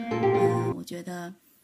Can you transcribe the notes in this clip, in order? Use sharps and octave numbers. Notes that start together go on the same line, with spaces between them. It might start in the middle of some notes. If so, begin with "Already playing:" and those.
Already playing: A#3
A#2 A4
G4
A#2 F4